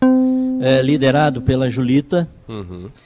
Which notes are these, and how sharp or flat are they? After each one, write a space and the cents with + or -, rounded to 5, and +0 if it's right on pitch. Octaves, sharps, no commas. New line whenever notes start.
C4 -25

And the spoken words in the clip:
é, liderado pela Julita. Uhum.